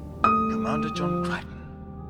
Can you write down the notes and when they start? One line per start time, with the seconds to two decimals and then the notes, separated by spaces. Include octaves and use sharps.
0.24 A3 D#6
0.95 F3